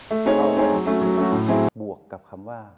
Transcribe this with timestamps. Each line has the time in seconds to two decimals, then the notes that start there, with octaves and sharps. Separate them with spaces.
0.11 A3
0.25 C4 D#4 G#4 C#5
0.41 A3
0.57 C4 D#4 G#4 C#5
0.72 F#3
0.86 A3 C#4 F#4
1.01 F#3
1.17 A3 C#4 F#4
1.32 A2
1.48 F#3 C4 E4 G#4